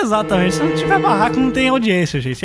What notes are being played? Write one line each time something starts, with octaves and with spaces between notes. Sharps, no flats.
D#3 E3 A4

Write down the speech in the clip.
Exatamente. Se não tiver barraco, não tem audiência, gente.